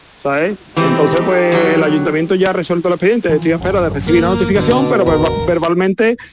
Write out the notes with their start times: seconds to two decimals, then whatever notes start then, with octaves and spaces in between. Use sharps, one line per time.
0.76 E3 G#3 C4 D#4 G4 A4
1.52 E2 F#3
3.29 E3 F3
3.61 G#1 F#2
4.07 A#3
4.55 B2 D3
5.07 E1 A1 D2 A#4